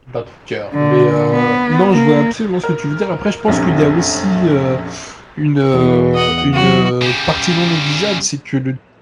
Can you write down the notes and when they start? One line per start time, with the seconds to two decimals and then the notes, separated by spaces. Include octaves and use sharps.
0.74 D3
1.32 B3
1.93 A#3
2.63 A#4
3.47 F1 A#1 F#2 C3
5.74 E2 E3
6.14 D#5 F#5
6.53 E3 F#3 F#4
7.02 C#3 G3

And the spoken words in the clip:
Dans ton cœur. Mais non, je vois absolument ce que tu veux dire. Après, je pense qu'il y a aussi une, une partie non négligeable, c'est que le